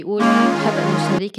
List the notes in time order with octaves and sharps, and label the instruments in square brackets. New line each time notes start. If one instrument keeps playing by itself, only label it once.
[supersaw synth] D#3 G#3 C#4 F4 [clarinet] A#3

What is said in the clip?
يقول بحب إنه الشريك